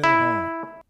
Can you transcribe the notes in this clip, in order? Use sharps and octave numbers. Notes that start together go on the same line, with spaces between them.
E4